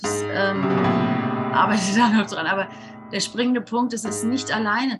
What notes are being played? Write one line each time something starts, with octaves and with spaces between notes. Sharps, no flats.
G#2
C#3
C3
B2
A#2
A2
G#2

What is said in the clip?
bis, ähm, arbeite da noch dran. Aber der springende Punkt ist, es nicht alleine